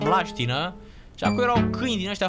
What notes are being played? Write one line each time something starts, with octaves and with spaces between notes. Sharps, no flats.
G#3 A4
G#2 G#3 D7
D2 G#2 F#3 A3